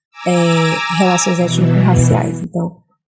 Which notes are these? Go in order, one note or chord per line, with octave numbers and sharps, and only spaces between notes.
G#5 A#5 D6 E6
B2 E3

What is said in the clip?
é, relações étnico-raciais. Então,